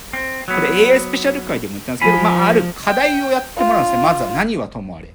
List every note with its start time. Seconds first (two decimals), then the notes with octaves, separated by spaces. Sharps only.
0.13 C4
0.48 F#3 B3
2.01 F3 G#5 B5
2.88 G5
3.56 F4